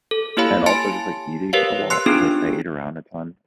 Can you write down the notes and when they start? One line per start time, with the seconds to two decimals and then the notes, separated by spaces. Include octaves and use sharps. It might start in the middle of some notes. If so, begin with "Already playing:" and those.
0.11 A4
0.37 A#3 E4 G4 C#5 F5 B5
0.66 G#5 A5 C6 A6 C#7 D7
1.53 G4 A#4 B4 C#5 F5
1.90 C6 E6 F#6 C7 C#7
2.06 B3 C4 D4 D#4 F4 G#4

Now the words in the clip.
and also just like eating a lot. Like I ate around a ton.